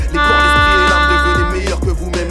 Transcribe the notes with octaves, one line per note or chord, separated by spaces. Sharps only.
D4